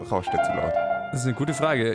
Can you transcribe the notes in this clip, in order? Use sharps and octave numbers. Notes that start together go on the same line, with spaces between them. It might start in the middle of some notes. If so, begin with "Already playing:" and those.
Already playing: F4
G5
F5
E5
D5
F5
F5
E5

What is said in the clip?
Rauscht der zu laut? Das ist eine gute Frage.